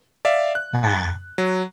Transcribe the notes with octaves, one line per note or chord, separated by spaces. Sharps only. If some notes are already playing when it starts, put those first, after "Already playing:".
D5 E5 F5
F#6
F#3